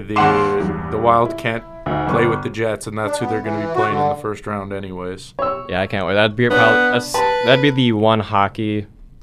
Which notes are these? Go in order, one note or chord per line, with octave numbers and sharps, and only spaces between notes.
D#2 F#5 C6 D6 C7 E7
E2 G2
E4
D2 D#4
G1 B3 C#6
D4
B3
E3
F#4
D3
C#5 E6
B3 D4 C#5
B4 A5